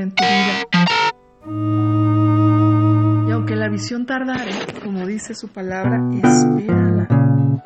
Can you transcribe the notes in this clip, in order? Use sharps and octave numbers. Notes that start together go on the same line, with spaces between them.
A#4 F#5
F3
A4 A#5
A2 D#4
B2
B2 D3 B3 F4 G5
G#2 F3
A#2 C#3